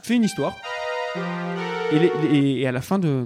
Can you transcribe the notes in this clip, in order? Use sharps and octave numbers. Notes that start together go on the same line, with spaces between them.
G5
B4 D#5 F5 A#5
F3 G4
A4 A#4 F#5
F#4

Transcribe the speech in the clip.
te fais une histoire. Et, les- les- et à la fin de.